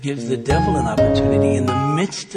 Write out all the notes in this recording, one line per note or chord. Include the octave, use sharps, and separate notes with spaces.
A#2
D#2 C3 D#3 F3 G#5
F#1 G#2 C#3 C4 D#4
G2
G#4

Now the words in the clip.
gives the devil an opportunity in the midst